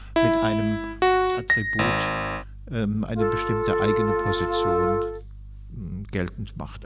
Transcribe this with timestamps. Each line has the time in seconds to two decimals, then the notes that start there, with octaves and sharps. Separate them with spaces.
0.16 E4
1.02 F#4
1.50 A#6
1.79 G#1
3.17 F4 A4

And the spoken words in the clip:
mit einem Attribut ähm, eine bestimmte eigene Position geltend macht.